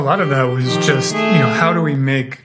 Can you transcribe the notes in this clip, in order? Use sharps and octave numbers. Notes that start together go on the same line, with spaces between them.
G4
D#3 F3 G4
A3 G#4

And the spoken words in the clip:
lot of that was just you know how do we make